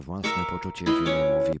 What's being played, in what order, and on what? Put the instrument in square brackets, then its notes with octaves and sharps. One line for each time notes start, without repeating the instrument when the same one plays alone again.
[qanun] A#4 E5 C#6 D6
E4 F4 B4 D#5
C#4 C#5 D6